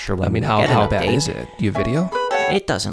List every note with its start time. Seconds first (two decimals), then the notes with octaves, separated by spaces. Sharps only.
0.66 F#4 A4 B4
1.07 G#5
1.75 C#4 E5 G#5
2.12 G#4 B4 B5
2.31 G4 A4 C#5 F#5